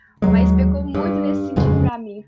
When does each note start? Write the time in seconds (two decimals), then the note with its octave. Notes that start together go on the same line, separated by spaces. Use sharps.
0.22 D#2 F#3 G#3
0.94 G2
1.56 D1 F2 C#3 G#3